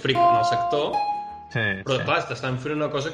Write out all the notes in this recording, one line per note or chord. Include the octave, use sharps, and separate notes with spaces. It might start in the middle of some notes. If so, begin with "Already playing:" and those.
F4
G#5